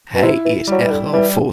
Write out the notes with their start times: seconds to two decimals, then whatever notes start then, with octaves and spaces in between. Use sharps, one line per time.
0.15 B2
0.22 C3 E4
0.45 E3
0.67 F#3 G3
0.81 E3
0.91 D3
1.13 E3 G3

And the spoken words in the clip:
hij is echt wel vol